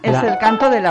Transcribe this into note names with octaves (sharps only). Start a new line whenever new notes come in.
F3
F#5
A4
C#4